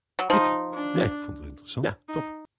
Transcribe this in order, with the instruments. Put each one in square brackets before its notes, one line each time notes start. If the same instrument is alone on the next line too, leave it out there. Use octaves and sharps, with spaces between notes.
[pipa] F#3
[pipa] F3 [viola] D#4
[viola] D4
D#4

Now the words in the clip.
Ik, nee, ik vond het interessant. Ja, top.